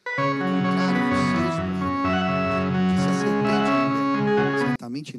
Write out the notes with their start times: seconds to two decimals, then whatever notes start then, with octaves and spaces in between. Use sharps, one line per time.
0.06 B4
0.18 C#3 C#5
0.41 F#3
0.64 C#3 C#5
0.80 C#5
0.88 B3
0.95 B4
1.11 F#2 C#5
1.34 E3
1.58 F#2
1.81 C#4
2.04 F#2 E5
2.13 F#5
2.21 E5
2.28 C#3
2.50 F#2
2.74 F#3
2.98 C#3
3.20 G#3
3.45 C#3 E5
3.53 F#5
3.60 E5
3.68 C#4
3.91 C#3
4.14 G#3
4.27 G#4
4.37 C#3 F#4
4.53 G#4
4.61 B3